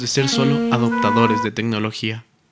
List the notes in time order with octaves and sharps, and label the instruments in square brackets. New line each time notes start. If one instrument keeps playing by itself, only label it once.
[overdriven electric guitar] C#4
A#3
[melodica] B4